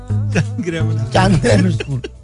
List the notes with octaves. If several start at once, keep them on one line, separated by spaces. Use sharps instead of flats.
G#2
A2
A#2
A2